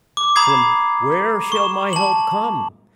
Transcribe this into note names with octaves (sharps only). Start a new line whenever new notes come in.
D6
A#5 B5 D#6 G#6 C7
C#6 E7
A5 F#7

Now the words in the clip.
From where shall my help come?